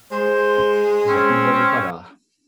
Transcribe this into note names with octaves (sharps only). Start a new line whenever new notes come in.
G#3 C5
C4 C#4